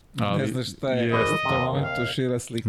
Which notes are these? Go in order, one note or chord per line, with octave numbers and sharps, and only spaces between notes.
G#1 E3 D#5
D#2 C3
F5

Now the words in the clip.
ali, ne znaš šta je jeste, u tom momentu šira slika.